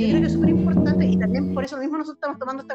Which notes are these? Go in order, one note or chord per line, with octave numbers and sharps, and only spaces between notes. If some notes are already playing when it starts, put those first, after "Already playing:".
Already playing: E2 A3
E2
F#2
F#2